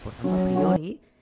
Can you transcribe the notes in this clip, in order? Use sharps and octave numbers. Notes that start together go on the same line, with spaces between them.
F#3 C#4 F#4
F#3 C#4 F#4